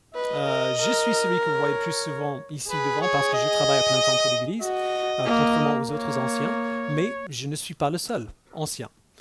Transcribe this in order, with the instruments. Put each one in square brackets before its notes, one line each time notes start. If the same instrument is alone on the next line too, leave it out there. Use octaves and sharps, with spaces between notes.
[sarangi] B4 [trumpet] D#5
[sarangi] A#4
A#4
[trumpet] C#5
[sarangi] G#4 [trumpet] B4
[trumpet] C#5
D#5
[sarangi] F#4 [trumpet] D#5
[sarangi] A#3
[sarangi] A#3 [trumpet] C#5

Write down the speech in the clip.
Euh, je suis celui que vous voyez le plus souvent ici devant parce que je travaille à plein temps pour l'Église, euh, contrairement aux autres anciens, mais je ne suis pas le seul ancien.